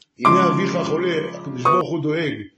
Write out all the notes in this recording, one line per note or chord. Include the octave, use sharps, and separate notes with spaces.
C#3 F3 G#3 C6 D6
B3 C#6 D#6